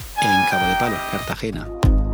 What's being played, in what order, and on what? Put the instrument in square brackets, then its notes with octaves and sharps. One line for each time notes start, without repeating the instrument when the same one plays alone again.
[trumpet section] G3 B3 D4 G#5
A#3 D#4 G4 G5
C4 E4 G4 D#5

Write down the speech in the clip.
en Cabo de Palos, Cartagena.